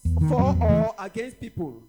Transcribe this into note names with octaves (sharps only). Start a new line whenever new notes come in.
E2
D#3
D#1 F#2 F#3 C4
E2
C#3 E3 A3